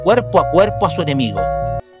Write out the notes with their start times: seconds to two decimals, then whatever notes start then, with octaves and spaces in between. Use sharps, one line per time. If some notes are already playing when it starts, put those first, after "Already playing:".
Already playing: A#1 C#3 B4 D#5
0.12 A#2
0.37 A#1 C#5 F5
0.63 G#2
0.88 D#3
1.12 D#3
1.37 A#1 C#5 F5
1.63 A#2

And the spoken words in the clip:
cuerpo a cuerpo a su enemigo.